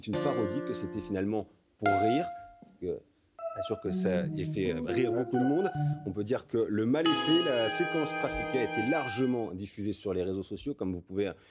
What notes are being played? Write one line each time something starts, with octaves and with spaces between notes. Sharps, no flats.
F3 D4
F5
E5
F#3
D#3
B3
F4
F#5
F#5
D3
B2 C4 E4 G#4
D#3 E3 D#4 G5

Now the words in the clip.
une parodie, que c'était finalement pour rire. Pas sûr que ça ait fait rire beaucoup de monde. On peut dire que le mal est fait. La séquence trafiquée a été largement diffusée sur les réseaux sociaux, comme vous pouvez